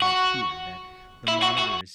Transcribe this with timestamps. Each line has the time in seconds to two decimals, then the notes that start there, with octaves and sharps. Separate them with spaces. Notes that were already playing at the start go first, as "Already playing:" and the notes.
0.02 F#4
1.28 E4
1.43 F#4
1.59 F#4